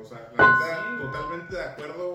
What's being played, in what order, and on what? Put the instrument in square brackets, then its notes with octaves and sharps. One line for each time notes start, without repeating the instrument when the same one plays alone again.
[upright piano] C6 F#6